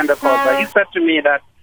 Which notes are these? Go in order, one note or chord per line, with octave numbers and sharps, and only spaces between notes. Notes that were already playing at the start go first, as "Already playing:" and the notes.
C#4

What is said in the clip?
Khoza. He said to me that